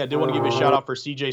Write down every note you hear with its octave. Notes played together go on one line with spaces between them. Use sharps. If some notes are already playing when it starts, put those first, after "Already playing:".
C3
A#2
C3